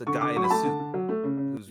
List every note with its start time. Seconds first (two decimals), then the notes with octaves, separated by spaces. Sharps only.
0.07 D3 C#6
0.21 D3 D6
0.36 F#3 C#6
0.44 B5
0.50 A3 A5
0.64 D3
0.80 D3
0.94 F#3
1.09 A3
1.23 C#3
1.37 C#3